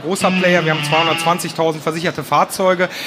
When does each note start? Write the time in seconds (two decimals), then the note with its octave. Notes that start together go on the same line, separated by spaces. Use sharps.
0.21 F#3
0.39 F3
0.56 D#3
0.74 D3
0.92 E3
1.10 E3